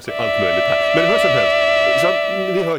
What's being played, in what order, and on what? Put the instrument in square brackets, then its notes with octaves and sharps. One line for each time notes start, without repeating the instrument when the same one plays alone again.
[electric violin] D5 E5